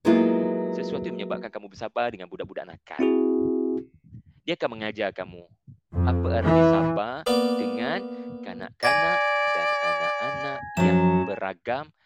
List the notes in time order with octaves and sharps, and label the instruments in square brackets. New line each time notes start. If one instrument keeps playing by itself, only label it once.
[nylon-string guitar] F#3 G#3 A#3 B3 E4 F4
[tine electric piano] C4 E4 F#4 G#4
[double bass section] F2
E3
[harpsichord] A#3 B3 D5
[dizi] D5 [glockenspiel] G#5 G#6 A#6
[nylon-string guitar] F#2 F#3 [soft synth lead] F3 [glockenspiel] E7